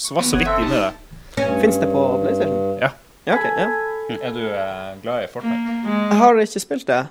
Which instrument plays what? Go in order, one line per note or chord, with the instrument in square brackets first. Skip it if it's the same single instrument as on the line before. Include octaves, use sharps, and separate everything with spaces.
[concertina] C#6
[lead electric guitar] D#2 B3
[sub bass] F#1 [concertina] C#5 F#5 D#6
[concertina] C4 A4 G5 [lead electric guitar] E5
[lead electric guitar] D#4 G4 [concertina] A5
[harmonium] G2 [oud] C#4
[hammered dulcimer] A4 G#5 B5
[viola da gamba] A#3
G#3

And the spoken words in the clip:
var så vidt inne i det. Fins det på PlayStation? Ja. Ja, OK. Ja. Er du eh, glad i Fortnite? Jeg har ikke spilt det.